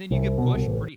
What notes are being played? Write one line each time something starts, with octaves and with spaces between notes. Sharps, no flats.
C2
B2
C2
A1